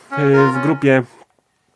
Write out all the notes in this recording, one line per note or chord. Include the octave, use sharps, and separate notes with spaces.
C#4
F4 A#4
C#4